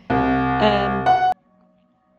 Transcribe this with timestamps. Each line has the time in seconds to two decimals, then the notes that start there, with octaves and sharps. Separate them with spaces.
0.10 C2
1.06 F#5